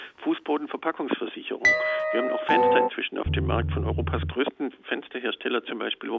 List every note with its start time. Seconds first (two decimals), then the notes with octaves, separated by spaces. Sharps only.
1.65 C#5 D#5 A#5 B5 B6
2.49 G3 B3 C4 A5
3.26 E2 D3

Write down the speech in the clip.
Fußbodenverpackungsversicherung. Wir haben auch Fenster inzwischen auf dem Markt von Europas größten Fensterhersteller zum Beispiel, wo